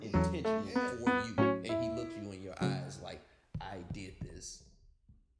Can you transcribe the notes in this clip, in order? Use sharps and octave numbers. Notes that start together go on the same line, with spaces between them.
E2 E3 F#3 C#4 A4
A3
B3
B3
A2 F#3 A3 C#4 F#4 C#5
E4
C#3 F#3 A3